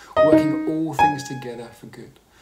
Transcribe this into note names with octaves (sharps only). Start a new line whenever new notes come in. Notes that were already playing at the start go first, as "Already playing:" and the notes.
D#5
D#4
G#5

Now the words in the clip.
working all things together for good